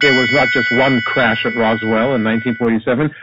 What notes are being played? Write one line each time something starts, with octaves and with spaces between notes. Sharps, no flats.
F#6 B6 C#7 F#7